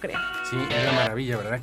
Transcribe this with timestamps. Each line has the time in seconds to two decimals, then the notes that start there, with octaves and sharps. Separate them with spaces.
0.14 F#4 F6
0.51 F4
0.71 C3 A4 D5
0.88 B2 B3 E5 B5 D6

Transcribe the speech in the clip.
creo. Sí, es la maravilla, ¿verdad?